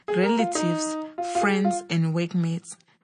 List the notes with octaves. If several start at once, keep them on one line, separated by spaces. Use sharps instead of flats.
G#4
A#4
F4
D#4
F4
F4
G#4
F4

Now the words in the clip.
relatives, friends, and workmates